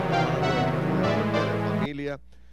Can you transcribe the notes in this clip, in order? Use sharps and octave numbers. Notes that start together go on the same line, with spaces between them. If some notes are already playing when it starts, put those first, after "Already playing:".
Already playing: E2 C3 D#3 F#3
F5 G5
E5 F#5
A2 E3 G#3 D5 E5
C5 D5